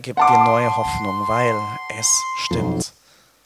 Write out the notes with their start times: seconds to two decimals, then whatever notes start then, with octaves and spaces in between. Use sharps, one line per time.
0.17 F#5 A5 C6 D6
2.51 B1 F2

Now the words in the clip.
gibt dir neue Hoffnung, weil es stimmt.